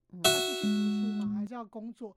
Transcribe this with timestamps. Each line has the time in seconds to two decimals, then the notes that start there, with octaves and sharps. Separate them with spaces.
0.25 F#4 E5
0.63 G#3